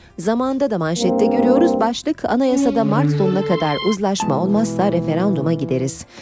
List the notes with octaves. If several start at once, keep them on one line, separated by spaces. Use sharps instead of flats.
G2 A#3 C4
C#4
D3
A4
C6
B2 E3 G#3 A5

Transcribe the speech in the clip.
zamanda da manşette görüyoruz. Başlık anayasada Mart sonuna kadar uzlaşma olmazsa referanduma gideriz.